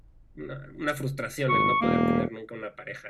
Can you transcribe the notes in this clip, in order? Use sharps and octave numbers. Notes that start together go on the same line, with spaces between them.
G#1 C#6
E1 A#3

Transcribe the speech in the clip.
una, una frustración el no poder tener nunca una pareja.